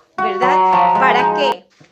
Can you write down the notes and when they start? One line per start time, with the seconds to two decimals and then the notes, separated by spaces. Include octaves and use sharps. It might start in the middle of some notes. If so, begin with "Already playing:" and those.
0.18 F#4
0.42 F#3
0.73 F3
0.95 G#3
1.19 D#4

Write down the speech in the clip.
¿verdad? ¿Para qué?